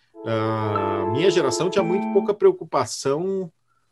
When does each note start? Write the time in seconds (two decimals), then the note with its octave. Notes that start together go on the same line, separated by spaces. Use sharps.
0.16 E4 G#4 A4
0.76 F4 A5 E6
1.78 A3 G5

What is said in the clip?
a minha geração tinha muito pouca preocupação.